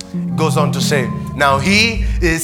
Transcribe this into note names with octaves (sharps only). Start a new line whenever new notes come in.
F3
C3
F3
G#3
D2
D2
G2
G2
A1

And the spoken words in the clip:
Goes on to say, Now he is